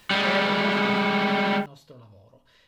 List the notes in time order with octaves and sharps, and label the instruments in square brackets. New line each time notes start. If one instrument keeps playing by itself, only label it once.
[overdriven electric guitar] G3 G#3